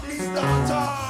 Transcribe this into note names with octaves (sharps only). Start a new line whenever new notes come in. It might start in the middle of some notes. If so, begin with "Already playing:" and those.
F#3
C#3
B2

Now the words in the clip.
this daughter?